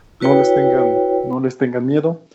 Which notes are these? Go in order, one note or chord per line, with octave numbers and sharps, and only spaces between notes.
E4 F#4 B4 C#5 G5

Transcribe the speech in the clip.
no les tengan, no les tengan miedo.